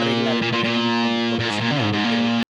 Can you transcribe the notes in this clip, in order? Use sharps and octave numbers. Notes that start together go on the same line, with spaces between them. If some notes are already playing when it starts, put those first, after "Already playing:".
Already playing: A#2
A#2
A#2
A#2
A#2
G#2
A#2
D3
G#2
G#2
A#2